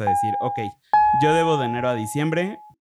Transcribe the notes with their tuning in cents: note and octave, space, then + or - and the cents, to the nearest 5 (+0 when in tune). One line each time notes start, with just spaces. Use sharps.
G#5 -45
G#5 +30